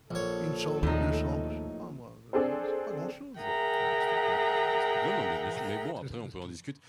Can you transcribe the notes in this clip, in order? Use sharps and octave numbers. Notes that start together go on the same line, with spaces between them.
A#1 A4 C#5
D#2 A2 D#4
C4 D4 G#4 A4 C5
G#4 A#4 E5 F#5 G5 A#5